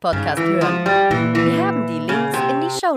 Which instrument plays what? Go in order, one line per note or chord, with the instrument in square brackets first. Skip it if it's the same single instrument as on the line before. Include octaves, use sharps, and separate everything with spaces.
[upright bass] G#2 [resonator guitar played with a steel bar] C#3
[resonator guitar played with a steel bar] E3
F3
G3
[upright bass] A#2 [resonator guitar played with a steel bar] E3
[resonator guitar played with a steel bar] E3
C#3
C3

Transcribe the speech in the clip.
Podcast hören. Wir haben die Links in die Show